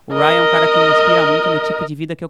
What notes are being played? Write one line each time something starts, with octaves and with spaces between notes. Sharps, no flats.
A#4 D#5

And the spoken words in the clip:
O Ryan é um cara que me inspira muito no tipo de vida que eu